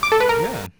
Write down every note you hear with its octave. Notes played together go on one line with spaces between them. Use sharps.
D6
A4
B4
A#4